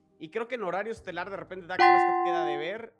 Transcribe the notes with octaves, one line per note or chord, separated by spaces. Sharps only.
F4 F#5 G5 C6 A6